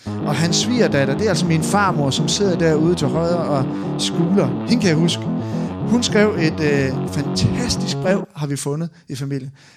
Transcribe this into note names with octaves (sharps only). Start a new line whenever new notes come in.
G#2
D#3 G#3
G#2
D#3 G#3
G#2
D#3 G#3
G#2
D#3 G#3
F#2
D3 F3 A#3
F#2
D3 F3 A#3
F#2
D3 F3 A#3
F#2
D3 F3 A#3
E2
B2 F#3
E2
B2 F#3
E2
B2 F#3
E2
B2 F#3
G2
D3 F#3
G2
D3 F#3
G2
D3 F#3
G2
D3 F#3
A2
E3 G#3 B3
A2
E3 G#3 B3
A2
E3 G#3 B3
A2
E3 G#3 B3
F#2
C#3 F3 G#3
F#2
C#3 F3 G#3
F#2
C#3 F3 G#3
F#2
C#3 F3 G#3
F#2
C#3 F#3
F#2
C#3
F#3
F#2
C#3 F#3
F#2
C#3 F#3
C#3
F3 G#3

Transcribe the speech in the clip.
Og hans svigerdatter, det er altså min farmor, som sidder derude til højre og skuler. Hende kan jeg huske. Hun skrev et øh, fantastisk brev, har vi fundet i familien,